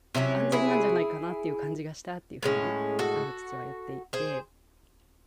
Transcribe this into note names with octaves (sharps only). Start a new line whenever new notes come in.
C3 F#3 C#4 E4
E4 G#4
A2 G#3 C#4
F#4 A4
G#4 C5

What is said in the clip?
安全なんじゃないかなっていう感じがしたっていうふうにあの父は言っていて